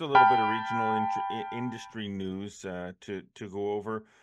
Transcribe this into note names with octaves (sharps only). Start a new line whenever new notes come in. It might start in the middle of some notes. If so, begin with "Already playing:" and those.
G5 A5 B5 F6